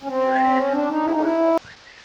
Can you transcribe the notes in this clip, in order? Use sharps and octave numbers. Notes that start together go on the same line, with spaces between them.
C#4
C4
C#4
D4
D#4
E4
D#4
E4